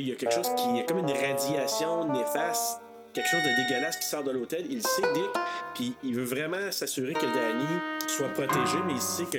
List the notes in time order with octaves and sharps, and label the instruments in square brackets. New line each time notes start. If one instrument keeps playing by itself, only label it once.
[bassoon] A#2
B3
E3
C#3
A3
D4
A#3
[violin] F#5 A#6
[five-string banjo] C5
B4
F4
[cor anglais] D#4 [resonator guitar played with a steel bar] A#4
[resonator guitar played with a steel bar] G2 D#3 F#3 [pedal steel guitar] C6 D#6